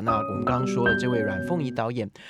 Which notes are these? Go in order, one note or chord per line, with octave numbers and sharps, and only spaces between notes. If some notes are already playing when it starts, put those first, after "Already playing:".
C#4 D#6
B2
E6
G3
B2 G6
C#4
B2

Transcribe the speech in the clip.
那我们刚刚说了，这位阮凤仪导演